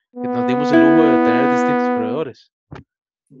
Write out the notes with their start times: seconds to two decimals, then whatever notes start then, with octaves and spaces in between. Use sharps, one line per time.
0.16 B3
0.73 E4